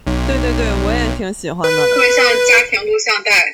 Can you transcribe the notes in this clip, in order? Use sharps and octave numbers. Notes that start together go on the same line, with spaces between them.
B1
B4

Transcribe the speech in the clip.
对对对，我也挺喜欢的。特别像家庭录像带。